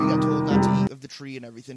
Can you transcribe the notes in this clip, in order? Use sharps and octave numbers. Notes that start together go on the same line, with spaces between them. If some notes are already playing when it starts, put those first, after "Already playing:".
Already playing: C3 D#3 G3 D6 D#6
C3 G3